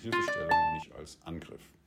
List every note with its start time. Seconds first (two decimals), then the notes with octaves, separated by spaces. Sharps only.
0.12 F4
0.28 D5
0.51 A5